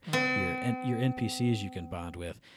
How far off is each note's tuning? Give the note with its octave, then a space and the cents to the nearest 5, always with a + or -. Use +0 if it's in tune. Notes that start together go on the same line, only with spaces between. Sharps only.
C4 -45